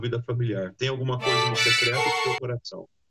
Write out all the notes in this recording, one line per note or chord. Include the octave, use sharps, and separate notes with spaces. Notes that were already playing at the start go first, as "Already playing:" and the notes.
A3 A4 D5 G5 B6
E6 F#6 A6 B6 C#7 D7
A4 A#4 F#5 C#6 C7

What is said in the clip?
vida familiar? Tem alguma coisa no secreto do teu coração